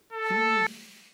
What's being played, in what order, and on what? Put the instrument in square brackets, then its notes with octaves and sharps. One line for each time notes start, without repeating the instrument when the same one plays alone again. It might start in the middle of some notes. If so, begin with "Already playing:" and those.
[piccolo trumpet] A4